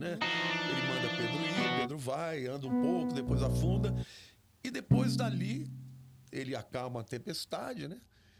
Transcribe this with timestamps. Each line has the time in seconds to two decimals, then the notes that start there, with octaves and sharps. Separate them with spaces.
0.22 E3 F3 D#4 F#4 C5
0.50 D4
1.58 B3 F#4
2.65 B3
3.27 B1
3.63 B1
4.91 C3 G3 A#3 C#4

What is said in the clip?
né? Ele manda Pedro ir, Pedro vai, anda um pouco, depois afunda. E depois dali, ele acalma a tempestade, né?